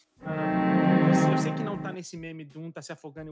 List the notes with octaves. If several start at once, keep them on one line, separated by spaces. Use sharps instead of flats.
C3 D#3 F3 F#3 A3 C4